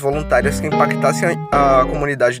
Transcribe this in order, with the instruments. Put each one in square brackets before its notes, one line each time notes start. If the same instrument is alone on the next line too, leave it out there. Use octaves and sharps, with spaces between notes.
[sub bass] A#1 [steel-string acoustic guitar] G3
[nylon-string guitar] G2 C4 D4
[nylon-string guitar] C3 A#3 D#5 [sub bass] D#3 [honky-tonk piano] G#4
[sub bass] F1 [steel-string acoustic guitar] F3 B3 G4 [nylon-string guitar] C#4 D4 A4